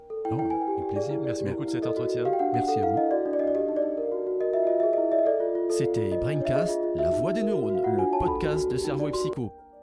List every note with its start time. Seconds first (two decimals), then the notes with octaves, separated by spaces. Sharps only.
0.10 A4
0.25 E4 G5
0.39 E4 G5
0.50 B4 G#5
0.62 G5
0.68 G4
0.82 G4
0.96 G#4 D5
1.10 E4
1.25 D5
1.39 G4
1.53 E4
1.68 E4
1.82 A4 D#5
1.97 F#4
2.11 F#4
2.25 G4 F5
2.33 G5
2.39 D4 F#5
2.54 D4 F#5
2.68 A4 F#5
2.83 E4 F5
2.97 E4 D#5
3.11 F#4 D5
3.26 D4
3.33 D5
3.39 D4 D#5
3.47 D5
3.55 G4 D#5
3.68 D#4
3.76 D5
3.82 D#4
3.97 A#4
4.12 F#4
4.27 F#4
4.41 A#4 D#5
4.53 F4 E5
4.67 F4 D#5
4.80 G#4 E5
4.93 E4 D#5
5.12 D5 E5
5.19 D#5
5.26 A4 D5
5.40 F4
5.55 F4
5.70 A4
5.84 F4
5.97 F4
6.12 F4 D#5
6.27 D4
6.41 C#5 E5
6.55 G#4 D#5
6.69 F4
6.83 F4
6.98 F#4 E5
7.12 D#4
7.27 D#4
7.41 A#4
7.55 F#4
7.70 F#4
7.75 F5
7.84 F4 F#5
7.99 D4 G#5
8.13 C#5 A5
8.27 A4 B5
8.42 F#4
8.56 F#4
8.71 G4
8.85 D#4
8.99 D5
9.13 F#4 C6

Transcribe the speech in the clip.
Non, avec plaisir. Merci beaucoup de cet entretien. Merci à vous. C'était Braincast, la voix des neurones, le podcast de Cerveau et Psycho.